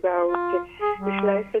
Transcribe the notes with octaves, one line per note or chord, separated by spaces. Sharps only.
F4
G#4
G3